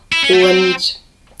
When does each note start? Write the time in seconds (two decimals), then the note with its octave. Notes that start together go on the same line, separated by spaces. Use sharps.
0.12 E4
0.23 C#4
0.33 A3
0.43 C4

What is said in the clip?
Und